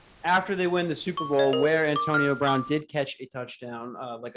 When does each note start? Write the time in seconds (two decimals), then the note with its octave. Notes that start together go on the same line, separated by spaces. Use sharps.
1.17 C#6
1.39 D#5
1.53 A#4
1.96 D6
2.14 F6
2.48 D6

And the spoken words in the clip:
After they win the Super Bowl, where Antonio Brown did catch a touchdown, uh, like